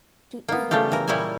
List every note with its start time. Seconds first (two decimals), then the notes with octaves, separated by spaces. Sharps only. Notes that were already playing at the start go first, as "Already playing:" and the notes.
0.48 A#3 B3
0.71 C#3 G3 A3 F4 G4
0.92 E3 A#4
1.08 A#2 G3 E4 C#5 D#5 G#5